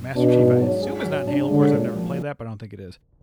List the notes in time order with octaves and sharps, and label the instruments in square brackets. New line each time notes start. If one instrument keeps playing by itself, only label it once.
[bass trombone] B2 [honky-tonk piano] D4
[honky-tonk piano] G#2
F#3
G#4
F#3
D4
[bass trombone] D3 [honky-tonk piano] G#3
[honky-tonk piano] A#2
F3